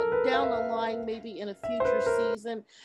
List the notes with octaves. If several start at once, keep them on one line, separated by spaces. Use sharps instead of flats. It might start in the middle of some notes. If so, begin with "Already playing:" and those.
Already playing: A4 A#4
B4
F5
E5
F5
E5
C5
B4
A#4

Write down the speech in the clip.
down the line, maybe in a future season,